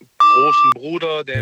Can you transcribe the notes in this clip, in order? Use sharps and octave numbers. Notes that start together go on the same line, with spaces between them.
D6